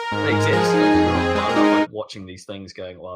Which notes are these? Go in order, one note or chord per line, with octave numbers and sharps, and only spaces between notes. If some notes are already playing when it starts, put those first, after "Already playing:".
Already playing: A#4
G#2
G#3
F3 G#4
D#4
F2
C4
G#3 G#4
A#4
D#4
A#4